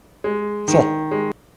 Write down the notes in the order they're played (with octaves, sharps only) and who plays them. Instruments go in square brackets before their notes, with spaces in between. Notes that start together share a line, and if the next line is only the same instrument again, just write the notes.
[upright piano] G#3
D#3
G#3